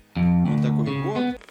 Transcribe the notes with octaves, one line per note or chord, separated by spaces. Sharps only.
F2
D2
C#3
B3